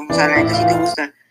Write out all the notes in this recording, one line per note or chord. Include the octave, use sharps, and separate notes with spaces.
E3 D4 D5
A2 E4 E5
F4 F5
E3
F4 F5